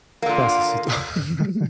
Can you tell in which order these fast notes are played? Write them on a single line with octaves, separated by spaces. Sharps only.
A#3 D3 A#2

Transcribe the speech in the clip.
Zase si tu.